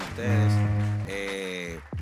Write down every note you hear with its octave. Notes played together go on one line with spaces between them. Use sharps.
G#2